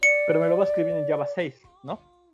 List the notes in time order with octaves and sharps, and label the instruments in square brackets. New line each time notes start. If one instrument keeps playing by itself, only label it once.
[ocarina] D5 [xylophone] C#7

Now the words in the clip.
pero me lo va a escribir en Java 6, ¿no?